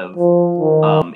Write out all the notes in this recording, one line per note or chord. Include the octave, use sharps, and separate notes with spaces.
F3
D#3